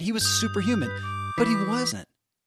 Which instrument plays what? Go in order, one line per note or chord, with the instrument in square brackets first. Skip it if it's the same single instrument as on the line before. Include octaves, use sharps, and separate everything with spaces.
[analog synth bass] G2 [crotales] D#6 G6
[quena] B4
D6
[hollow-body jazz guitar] E3 [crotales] B6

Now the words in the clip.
He was superhuman but he wasn't.